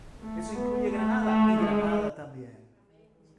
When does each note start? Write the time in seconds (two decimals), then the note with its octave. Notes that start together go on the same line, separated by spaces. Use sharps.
0.21 A3
0.55 B3
0.90 A3
1.24 A3
1.59 G#3